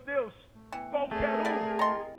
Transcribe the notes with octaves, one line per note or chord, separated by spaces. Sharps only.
E3 G5
A3 G#4 A#4 A5
G4 D5 F#5
E4 D#5 G5 A#5 C6